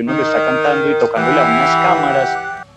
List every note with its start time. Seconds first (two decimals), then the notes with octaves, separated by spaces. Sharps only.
0.08 D#3
1.16 E3 G4 F#5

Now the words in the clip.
uno le está cantando y tocándole a unas cámaras,